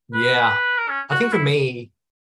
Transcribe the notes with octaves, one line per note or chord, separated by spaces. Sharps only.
B4
A#4
C#4
F#4
F#4
E4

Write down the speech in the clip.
Yeah. I think for me,